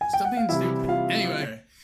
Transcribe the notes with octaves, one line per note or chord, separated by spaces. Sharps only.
G#5
G5
F#5
F5
C3 E3 G3 E4 E5
F4 F5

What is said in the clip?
Stop being stupid. Anyway. Okay.